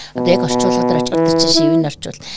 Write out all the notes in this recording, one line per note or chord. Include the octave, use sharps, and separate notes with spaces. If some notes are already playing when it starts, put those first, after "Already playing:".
B2
B2
E3
E4